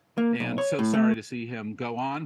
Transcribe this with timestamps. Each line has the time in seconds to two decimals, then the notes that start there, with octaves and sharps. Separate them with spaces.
0.18 A#3
0.40 B1
0.58 C#5
0.79 A2
0.93 A3